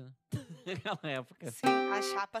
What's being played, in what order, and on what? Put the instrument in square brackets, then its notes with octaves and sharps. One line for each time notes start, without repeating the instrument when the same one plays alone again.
[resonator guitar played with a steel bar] C4 G4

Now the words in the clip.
né? Naquela época. Sim, a chapa